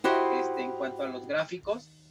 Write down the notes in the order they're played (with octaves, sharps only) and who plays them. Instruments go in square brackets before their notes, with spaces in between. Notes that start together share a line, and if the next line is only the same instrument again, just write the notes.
[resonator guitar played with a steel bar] E4 F#4 G4 C5 D#5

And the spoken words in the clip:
este, en cuanto a los gráficos,